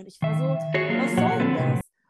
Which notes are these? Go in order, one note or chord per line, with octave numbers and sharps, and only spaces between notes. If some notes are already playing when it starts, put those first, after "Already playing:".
D#3 E5
F#4 G#4 C#5
F#3 A#3 D4 F4
A#2 F3 G4 C#5 F#5
D3 F3 C4 A4 B4
A2 C3 F#3